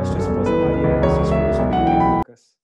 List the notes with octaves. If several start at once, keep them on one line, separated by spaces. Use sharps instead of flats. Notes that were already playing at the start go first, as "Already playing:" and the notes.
Already playing: F#2 B2 C#5
G1
A4
G1
E3 B4
C#2
B4
C#2
E1 C#5
E1
E5
E1
B1
E3 F#5
G5
B1 B5